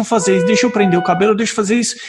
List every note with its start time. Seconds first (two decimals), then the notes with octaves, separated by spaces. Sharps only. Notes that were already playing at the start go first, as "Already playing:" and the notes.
0.21 B4
0.78 F#5